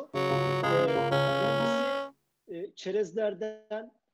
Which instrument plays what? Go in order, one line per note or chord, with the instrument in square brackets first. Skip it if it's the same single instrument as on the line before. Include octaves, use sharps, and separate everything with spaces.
[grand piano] C#3 [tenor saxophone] F#3
[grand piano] C#2
C#2
[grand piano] C#2 [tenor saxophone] G#3
[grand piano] C#3
[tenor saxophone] A#3
[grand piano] C#2
[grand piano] C#2 [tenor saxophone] C#4
[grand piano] C#3
C#2
A#3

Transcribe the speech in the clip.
Ee, birincisi e, çerezlerden